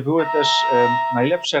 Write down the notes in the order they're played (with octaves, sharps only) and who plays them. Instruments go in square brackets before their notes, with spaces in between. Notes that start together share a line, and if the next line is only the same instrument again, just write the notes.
[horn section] E5 A#5